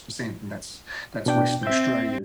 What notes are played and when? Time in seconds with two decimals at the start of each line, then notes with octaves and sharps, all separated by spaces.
1.26 B2 D4 G5
1.63 C4 E5 G6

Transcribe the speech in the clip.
percent, and that's that's Western Australia.